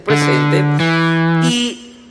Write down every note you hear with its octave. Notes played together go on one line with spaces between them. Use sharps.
D3
E3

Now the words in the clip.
presente y